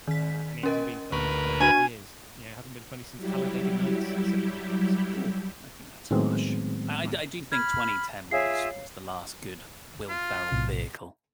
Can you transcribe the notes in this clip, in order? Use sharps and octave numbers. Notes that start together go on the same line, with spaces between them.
D#3 B6
C#4 A#4 D#5
D2 A#4 B4 C#6
D4 F#4 G#5
F#3 G3 E4 G4
A2 D#3 F#3 G#3 B3 C4
B5 F6 G#6
F4 G#4 C#5 E5 F5 C7
F4
B1 A2 C3